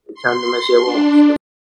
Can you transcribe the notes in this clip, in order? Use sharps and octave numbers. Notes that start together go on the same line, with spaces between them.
C6
D4